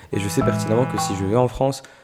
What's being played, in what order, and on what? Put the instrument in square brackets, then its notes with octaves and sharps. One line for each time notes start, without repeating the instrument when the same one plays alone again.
[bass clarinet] E3
[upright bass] A2 C#4 [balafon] G#3
[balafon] G5 C#6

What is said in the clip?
Et je sais pertinemment que si je vais en France